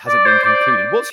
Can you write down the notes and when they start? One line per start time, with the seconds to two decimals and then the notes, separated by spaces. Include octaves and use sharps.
0.07 D5
0.25 C5
0.45 D5